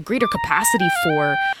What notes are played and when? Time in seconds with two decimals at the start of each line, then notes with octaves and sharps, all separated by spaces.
0.20 D6
0.35 A#5
0.49 A5
0.63 A#5
0.79 G5
0.96 F5
1.10 G5